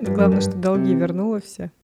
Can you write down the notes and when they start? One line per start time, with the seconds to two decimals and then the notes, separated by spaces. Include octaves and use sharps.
0.04 G2
0.19 F#2
0.32 G2
0.75 C3